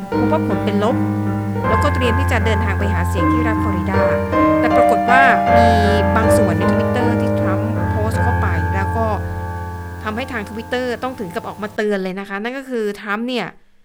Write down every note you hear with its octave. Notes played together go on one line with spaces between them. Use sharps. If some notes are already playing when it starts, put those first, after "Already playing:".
Already playing: G3
G#2 A#4
G3
G#2
G3
A#4
F2 C5
F2
F2
F2
D#3 C5
G2
G2 A#4 D5
D#3 C5 D#5
G3 D5 F5
G3 F5 G#5
F2 D5 F5
G3
G#2 A#4 D5
G#3 A#4
G#2 A#4
G#2
F2
F2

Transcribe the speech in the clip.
พบว่าผลเป็นลบแล้วก็เตรียมที่จะเดินทางไปหาเสียงที่รัฐฟลอริดาแต่ปรากฏว่ามี บางส่วนใน Twitter ที่ทรัมป์โพสต์เข้าไป แล้วก็ ทำให้ทาง Twitter ต้องถึงกับออกมาเตือนเลยนะคะ นั่นก็คือทรัมป์เนี่ย